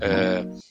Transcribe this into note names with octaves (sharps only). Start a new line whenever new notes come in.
B2 F#3 A#3 D#4